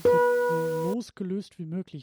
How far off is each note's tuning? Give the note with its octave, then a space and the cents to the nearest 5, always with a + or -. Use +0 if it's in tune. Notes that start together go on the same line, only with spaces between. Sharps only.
B4 -25